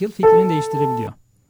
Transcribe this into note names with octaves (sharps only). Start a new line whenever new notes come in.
A4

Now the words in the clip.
yıl fikrini değiştirebiliyor.